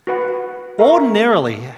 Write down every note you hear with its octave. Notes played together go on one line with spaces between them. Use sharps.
F#4 B4 F#5
A#4 E5 A#5 C#6